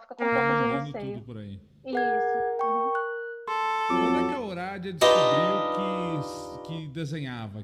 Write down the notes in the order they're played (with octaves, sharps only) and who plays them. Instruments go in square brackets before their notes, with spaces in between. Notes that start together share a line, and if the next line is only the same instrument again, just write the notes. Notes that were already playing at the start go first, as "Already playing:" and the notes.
[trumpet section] A#3
[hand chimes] G#4 F#5 G#6 [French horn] A#4
[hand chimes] G5 C#6
F#6
[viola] A4 [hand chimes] C6
[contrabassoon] F2 [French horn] F#3 [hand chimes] D6
[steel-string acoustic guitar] D4 D#4 F4 G4 B4 D#5